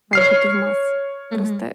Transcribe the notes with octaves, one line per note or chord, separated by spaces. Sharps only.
C#5 F6 C7